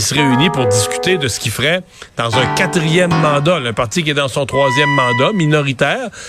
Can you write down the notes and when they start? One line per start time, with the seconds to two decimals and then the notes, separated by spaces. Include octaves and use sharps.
0.17 A#3
0.31 G#4
0.56 B3
2.32 D3 G3 A3 D4 E4 G4
3.11 F#3 G#3 C4 C#4 F4 F#4
4.53 B5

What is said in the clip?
se réunit pour discuter de ce qu'il ferait dans un quatrième mandat. un parti qui est dans son troisième mandat, minoritaire,